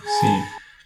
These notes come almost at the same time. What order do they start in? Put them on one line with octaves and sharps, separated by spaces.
G#4 G#5 B5 A5